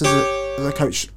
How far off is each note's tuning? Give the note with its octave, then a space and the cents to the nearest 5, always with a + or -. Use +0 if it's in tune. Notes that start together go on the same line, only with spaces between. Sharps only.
G4 +0 C#5 -10